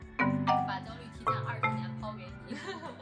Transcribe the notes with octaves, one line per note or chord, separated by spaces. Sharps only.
G2 D3 G3 B3 C4
D#5 F#5 G5 A#5 D6
A2 C3
C3 A3